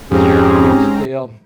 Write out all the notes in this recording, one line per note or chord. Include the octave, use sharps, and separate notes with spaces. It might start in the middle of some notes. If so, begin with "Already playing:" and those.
F2 G#2 C4 C#4 G4 G#4 A#5